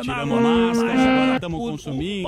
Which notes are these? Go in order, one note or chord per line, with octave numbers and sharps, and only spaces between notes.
A#3
C4